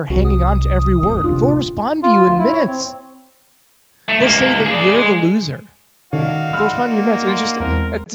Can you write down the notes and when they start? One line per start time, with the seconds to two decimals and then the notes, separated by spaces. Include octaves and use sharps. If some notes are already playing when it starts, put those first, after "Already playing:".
0.10 C2 F#4
0.25 D#6
1.03 A#1 F2
1.24 D1 C3 D4 F4
2.03 F4
2.25 D2
2.39 E4
2.52 C#5
2.67 C4
4.09 A3
4.21 C#2 A#3
4.67 G#4 D5
4.95 G#3 G#4
6.13 D#3 D4 D#4 F#4 C#5 F5
6.53 F#5 B5 C6 E6 F6
6.92 A#3
7.27 C6
7.60 E2 G#3 C4 A#4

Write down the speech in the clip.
are hanging on to every word. They'll respond to you in minutes. They'll say that you're the loser but they'll respond to you in minutes. And it's just it's